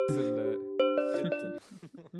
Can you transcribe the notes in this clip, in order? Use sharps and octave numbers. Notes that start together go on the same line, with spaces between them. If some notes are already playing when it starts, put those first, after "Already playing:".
Already playing: G4 C5
D4
G4
D4 C5
D5
F4 D5
D5